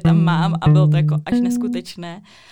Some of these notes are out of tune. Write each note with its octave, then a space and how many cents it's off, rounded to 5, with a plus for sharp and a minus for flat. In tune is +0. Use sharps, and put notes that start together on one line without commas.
E3 -5
D3 +45
B3 -30